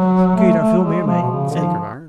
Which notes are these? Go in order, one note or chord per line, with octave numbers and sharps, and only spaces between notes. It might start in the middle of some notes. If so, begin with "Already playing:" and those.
Already playing: F#3
A3
A3
F#3
G#3
F3
B2
C#3
D3
F3